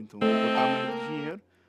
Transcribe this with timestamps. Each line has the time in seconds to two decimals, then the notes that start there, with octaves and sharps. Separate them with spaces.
0.22 A3 C4 A4 D#5
0.55 G5 A5
0.86 A#3 A#4